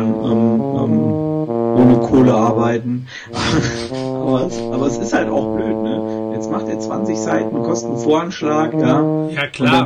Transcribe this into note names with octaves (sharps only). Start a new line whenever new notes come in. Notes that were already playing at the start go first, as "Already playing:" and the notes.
Already playing: A2
A#2
C#3
D#3
A#2
A2
A#2
C3
A#2
A2
A2
A#2
A#2
A#2
D#3